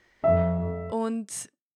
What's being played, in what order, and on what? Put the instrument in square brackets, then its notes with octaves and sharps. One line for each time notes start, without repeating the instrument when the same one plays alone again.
[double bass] F2 [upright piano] E5